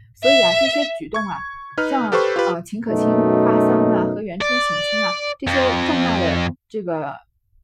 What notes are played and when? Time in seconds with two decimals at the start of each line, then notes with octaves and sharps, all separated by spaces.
0.23 E5
1.14 C#6 G#6
1.78 D#4 B4 F6
2.12 G4 A4 B4 C5 C#6
2.36 F4 G4 B4
2.88 F#2 B2 A3 D#4
4.41 D5
5.47 F2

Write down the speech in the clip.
所以啊，这些举动啊，像呃秦可卿发丧啊和元春省亲啊这些重大的这个